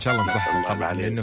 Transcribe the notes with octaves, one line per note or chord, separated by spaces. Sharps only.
F5
B5
F#5
A5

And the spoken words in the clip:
شاء الله الله طبعا لأنه